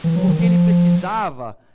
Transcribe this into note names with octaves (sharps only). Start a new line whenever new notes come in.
E3
F#3
D#3
F3